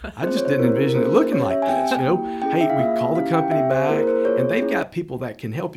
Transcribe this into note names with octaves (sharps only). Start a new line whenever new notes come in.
C4 F4 G#4 C5
C#5
C5
C4 E4 G4 A#4
A#4
A#3 C#4 F4 G#4 C5
C#4 G4 C#5
E5
G#5
C4 G4 G5
A#3 E4 G4
C#4 E4 G#4 G5
E5
F5
A#3 F4 G#4 E5
C#4 E4 G4 F5
G5
C4 G4 E5
C5
A#3 E4 G#4 A#4
A#4
C5
A#3 F4 G#4 C#5
C#4 E4 G#4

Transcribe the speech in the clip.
I just didn't envision it looking like this. You know, hey, we call the company back and they've got people that can help